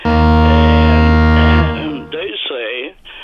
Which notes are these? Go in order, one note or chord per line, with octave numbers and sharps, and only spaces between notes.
D#2 A#3